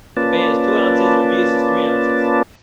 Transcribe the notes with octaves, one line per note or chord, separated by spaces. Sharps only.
A#3 C#4 F4 B4 D5 A5